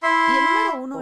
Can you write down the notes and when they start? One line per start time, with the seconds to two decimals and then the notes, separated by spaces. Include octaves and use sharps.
0.03 E4 E5 C6